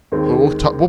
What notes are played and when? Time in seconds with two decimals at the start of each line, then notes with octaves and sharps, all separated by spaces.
0.12 D#2 D#3 G#3 C4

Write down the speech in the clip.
we'll we'll, we'll